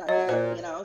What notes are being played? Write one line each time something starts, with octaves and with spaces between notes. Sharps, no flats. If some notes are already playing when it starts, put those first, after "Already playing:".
F#3 D#5
A#2 C5